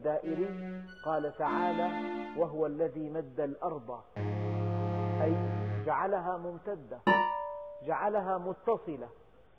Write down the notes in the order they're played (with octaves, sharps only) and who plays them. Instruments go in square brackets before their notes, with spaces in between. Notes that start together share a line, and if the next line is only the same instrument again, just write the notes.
[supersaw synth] F#3
F#6
[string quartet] A3 D4 [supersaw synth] F4
[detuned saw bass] G#2 [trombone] F3
[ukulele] D5 A#5 B5